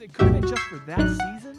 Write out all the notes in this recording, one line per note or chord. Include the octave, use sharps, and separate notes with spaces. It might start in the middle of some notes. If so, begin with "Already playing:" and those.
B1 F2 A2 F#4 G4 E5
F#4
C#6 E6 G6 G#6 B6 C7
A1 F#2 D4 D#4 F#6
F#5